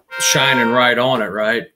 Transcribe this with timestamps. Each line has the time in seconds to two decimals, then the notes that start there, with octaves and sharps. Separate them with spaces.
0.11 A#4 C5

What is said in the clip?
shining right on it, right.